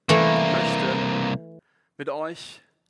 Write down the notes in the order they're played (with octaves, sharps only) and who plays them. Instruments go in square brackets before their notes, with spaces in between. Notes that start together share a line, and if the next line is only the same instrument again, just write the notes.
[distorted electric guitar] C2 A#3 [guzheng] E3 A3